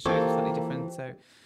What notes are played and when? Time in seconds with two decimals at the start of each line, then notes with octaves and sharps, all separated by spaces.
0.06 E3 A#3 C4 F4 G4 A4 C#5